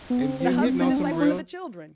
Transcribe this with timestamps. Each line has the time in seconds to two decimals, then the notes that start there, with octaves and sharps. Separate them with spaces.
0.10 B3
0.21 C4
0.40 C4
0.52 B3
0.66 C4
0.81 C4
0.97 D4
1.12 E4
1.20 D4